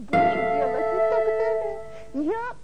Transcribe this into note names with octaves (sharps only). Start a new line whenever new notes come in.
A4 E5 F5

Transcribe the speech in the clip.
будешь делать и так далее. Я